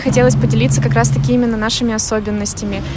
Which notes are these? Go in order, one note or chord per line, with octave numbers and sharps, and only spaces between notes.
B1 C#3 G#3 A3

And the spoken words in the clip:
хотелось поделиться как раз-таки именно нашими особенностями.